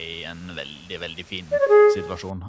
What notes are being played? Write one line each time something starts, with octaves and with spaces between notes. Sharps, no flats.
D5
C#5
G#4